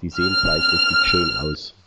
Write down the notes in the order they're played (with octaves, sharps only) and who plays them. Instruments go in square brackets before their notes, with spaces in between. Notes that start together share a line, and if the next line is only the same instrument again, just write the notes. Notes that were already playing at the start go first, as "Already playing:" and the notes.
[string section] F6